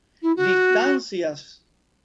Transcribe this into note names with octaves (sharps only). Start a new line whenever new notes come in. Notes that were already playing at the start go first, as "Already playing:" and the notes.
E4
F#4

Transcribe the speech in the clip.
Distancias